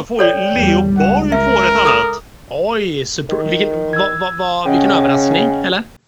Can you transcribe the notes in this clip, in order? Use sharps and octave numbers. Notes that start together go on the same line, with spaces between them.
A4 C#5 D5 G5
E2 G3
C#2 F#5
A#4 E5
A4 D6 D#6
D#3
E6 G#6
C#3 C#4 D#5 F#5 G5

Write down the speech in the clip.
Ja. får ju Leo Borg får ett annat. Oj, super, vilken, va, va, va, vilken överraskning, eller?